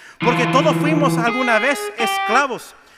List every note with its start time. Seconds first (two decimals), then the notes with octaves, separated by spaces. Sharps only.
0.22 E3 F4
1.29 G#4
2.00 G4